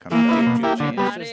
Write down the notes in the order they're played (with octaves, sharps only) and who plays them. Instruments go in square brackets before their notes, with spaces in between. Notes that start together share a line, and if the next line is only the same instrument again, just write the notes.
[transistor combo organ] E3 [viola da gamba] A#3
[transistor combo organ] B3 E4
B2
A#3 E4 G4
D3
G3 B3